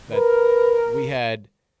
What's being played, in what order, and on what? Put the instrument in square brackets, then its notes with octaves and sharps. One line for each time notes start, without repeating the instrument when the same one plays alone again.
[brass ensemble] A#4 [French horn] B4